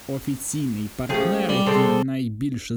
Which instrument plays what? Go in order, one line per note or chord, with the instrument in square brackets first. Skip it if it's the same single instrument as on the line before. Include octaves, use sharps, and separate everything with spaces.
[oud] F3 A3 G4 [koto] C#4 G#4
[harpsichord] G3
[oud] C3 C5 [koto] G#3 C4 [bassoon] A4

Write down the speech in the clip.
офіційний партнер, який найбільше